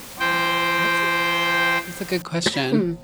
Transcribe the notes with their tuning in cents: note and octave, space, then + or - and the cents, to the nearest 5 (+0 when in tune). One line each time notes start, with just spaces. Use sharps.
E3 +45 C5 +0 G5 +0